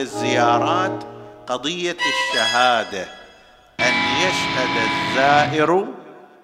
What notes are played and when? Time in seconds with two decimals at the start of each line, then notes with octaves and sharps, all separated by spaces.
0.12 A#2 D#4 G#4
1.98 C5 B5
2.29 E5 G#6
3.81 C#3 E4